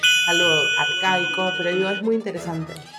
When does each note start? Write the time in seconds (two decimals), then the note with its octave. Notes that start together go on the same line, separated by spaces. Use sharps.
0.03 F#6 D#7 F#7 G7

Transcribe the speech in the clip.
algo arcaico, pero digo, es muy interesante.